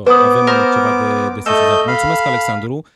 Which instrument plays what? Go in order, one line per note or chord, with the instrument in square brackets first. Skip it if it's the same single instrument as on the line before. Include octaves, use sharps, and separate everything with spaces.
[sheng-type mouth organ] B3 D6 [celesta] B4 D#6 [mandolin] C5
[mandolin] A#4 C5
[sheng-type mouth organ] A3 D#5 G6 [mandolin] A4
[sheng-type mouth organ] F5 B5